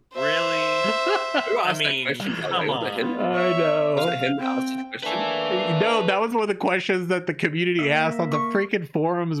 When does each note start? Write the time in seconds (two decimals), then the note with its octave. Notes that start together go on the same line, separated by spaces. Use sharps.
0.14 C5 E5
3.00 B3 F4
3.33 C#5 E5
3.97 F5
4.39 C4 G5
5.03 A3 A#3 D4 B4 G#5
7.79 A#3 E5
8.32 C#6